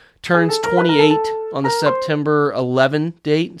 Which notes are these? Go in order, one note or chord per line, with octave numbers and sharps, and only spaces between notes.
G#4 G#5
A4 A5
A#4 A#5
B4 B5
A#4 A#5
A4 A5
A4 A5
A#4 A#5
C5 C6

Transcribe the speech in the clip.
turns 28 on the September 11 date.